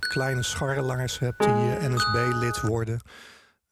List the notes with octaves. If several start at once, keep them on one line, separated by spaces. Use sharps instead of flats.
F#6
G#3
D#6 F#6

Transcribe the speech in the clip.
kleine scharrelaars hebt die uh, NSB-lid worden.